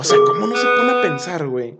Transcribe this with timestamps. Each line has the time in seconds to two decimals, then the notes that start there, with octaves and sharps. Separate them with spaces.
0.10 G#4 D6
0.54 B3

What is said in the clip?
O sea, güey. ¿cómo no se pone a pensar, güey?